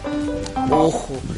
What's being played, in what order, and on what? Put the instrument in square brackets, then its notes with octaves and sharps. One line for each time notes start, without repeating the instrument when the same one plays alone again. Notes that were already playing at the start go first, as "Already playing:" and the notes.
[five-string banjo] D4 D5
B4
C4
A#3 D5 F#5 G5 B5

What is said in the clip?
Ojo,